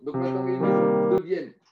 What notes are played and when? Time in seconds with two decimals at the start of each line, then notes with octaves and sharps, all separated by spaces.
0.14 C3
0.60 D#3 G3 A#3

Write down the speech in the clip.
Donc maintenant, les maisons deviennent